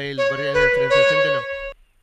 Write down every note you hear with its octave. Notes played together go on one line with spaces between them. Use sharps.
C#5
B4
C#5